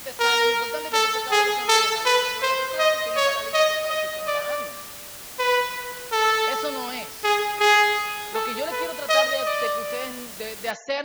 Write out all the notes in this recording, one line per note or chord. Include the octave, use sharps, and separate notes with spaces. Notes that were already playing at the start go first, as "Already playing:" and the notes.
A#4
A4
G#4
A4
B4
C5
D#5
C#5
D#5
D#5
D5
B4
A4
G#4
G#4
A4
B4
D#5
D5